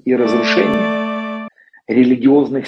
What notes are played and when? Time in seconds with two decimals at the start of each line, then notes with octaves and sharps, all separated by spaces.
0.19 A3 D5